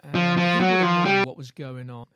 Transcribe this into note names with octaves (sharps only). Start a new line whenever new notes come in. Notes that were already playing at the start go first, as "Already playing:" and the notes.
F3
F3
F#3
F3
G3